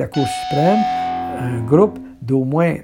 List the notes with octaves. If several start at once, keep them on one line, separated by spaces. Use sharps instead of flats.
F2 F#5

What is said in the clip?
la Cour suprême un groupe d'au moins